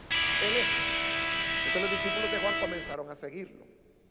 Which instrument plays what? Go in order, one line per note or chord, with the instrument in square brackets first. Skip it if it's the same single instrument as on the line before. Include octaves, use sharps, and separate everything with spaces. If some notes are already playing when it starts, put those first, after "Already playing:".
[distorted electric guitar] E4 D5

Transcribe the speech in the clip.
Él es. Entonces los discípulos de Juan comenzaron a seguirlo.